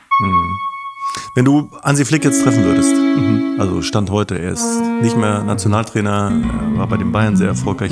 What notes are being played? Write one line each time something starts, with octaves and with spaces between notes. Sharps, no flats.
C#6
C#4 E4
A#3
A#3
A1
A3
B2
A2
A#3
A2
F#3
B2
C3